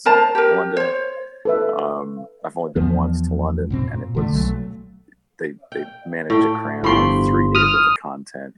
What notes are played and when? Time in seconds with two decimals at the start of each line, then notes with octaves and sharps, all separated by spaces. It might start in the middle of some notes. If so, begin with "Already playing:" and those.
0.06 A#4 C5 A5 A#5
0.35 G4 A#4
0.77 C5 C#5
1.45 A4 B4 E5
2.75 E2 F3 B3
3.70 F#2 B2 C4
3.87 A#2
4.15 F1 D3 A3
4.33 B1 F#3 A3
5.72 G5
6.30 A2 G5
6.84 G1 A2 F3 G5 B5 C6
7.55 D#6 F6